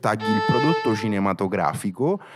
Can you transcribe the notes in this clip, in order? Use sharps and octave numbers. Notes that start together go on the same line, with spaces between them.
A4